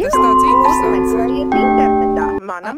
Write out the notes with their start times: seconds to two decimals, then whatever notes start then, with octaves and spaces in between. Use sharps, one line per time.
0.13 C4 F#4 A4 C6
0.48 B5
0.65 A5
0.83 C4 F#4 A4
1.52 A3 D4 G4 G5
2.21 D4 G4 A5